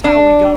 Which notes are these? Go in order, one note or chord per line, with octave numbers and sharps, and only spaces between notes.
D4